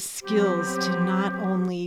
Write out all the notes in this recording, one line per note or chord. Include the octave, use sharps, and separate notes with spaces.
F#3 B3 C4 G4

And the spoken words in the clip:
skills to not only